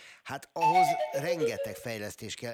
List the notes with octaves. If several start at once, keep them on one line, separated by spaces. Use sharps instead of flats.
A5
F#5
F5
D#5
C#5
C5
A#4
C#5